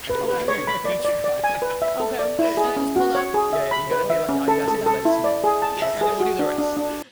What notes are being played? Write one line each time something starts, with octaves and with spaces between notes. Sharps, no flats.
B4
B4
C#5
B5
D5
D5
D5
G#5
B4
E5
A4
D5
E4
G#4
C#4
F#4
C#5
G#4
E5
B5
B4
E5
C#4
A4
A4
A4
E4
D5
G#4
A5
E5
G#4
F#4
D4
D4
D4